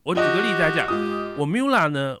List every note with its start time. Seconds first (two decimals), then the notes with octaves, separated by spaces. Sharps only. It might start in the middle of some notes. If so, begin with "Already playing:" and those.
0.15 F3 F#4 G4 D#5
0.88 G#2 F4 G4 D#6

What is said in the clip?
我举个例子来讲。我 Mula 呢？